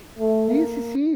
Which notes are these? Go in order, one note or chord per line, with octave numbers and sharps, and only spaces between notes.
A3
A#3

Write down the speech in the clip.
Sí, sí, sí.